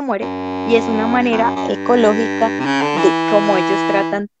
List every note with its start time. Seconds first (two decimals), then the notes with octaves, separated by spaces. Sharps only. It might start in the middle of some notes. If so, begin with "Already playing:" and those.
0.22 F#2
1.19 G2
1.32 F2
1.43 F#2
1.56 F#2
1.68 G2
2.60 C3
2.65 C#3
2.81 D3
2.97 E3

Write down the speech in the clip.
muere y es una manera ecológica de cómo ellos tratan